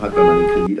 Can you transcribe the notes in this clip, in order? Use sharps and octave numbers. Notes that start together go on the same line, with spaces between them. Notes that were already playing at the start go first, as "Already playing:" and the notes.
G#4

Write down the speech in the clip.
hat, wenn man den Kredit